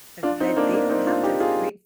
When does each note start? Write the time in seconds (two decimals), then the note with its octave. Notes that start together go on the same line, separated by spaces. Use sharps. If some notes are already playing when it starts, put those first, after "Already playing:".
0.23 D4 F4
0.40 C4 D#4
0.56 A#3 D4
0.73 A#3 D4
0.90 C4 D#4
1.07 D4 F4
1.23 D#4 G4
1.40 F4 G#4